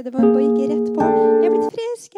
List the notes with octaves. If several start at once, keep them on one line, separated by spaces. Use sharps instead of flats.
A#3 G#4
D4 G4 A4